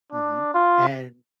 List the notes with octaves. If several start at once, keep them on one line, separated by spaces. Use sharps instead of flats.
D4
F4